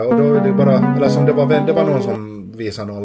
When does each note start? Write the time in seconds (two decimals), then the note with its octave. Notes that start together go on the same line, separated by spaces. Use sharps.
0.11 A#3
0.34 G3
0.59 C#3
0.82 B3
1.06 G#3
1.30 G#3
1.53 G3
1.77 G3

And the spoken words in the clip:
Och då är det bara, eller som det var, det var någon som visade någon